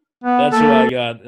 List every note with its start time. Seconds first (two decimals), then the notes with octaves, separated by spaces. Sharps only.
0.24 B3
0.52 A#3 A4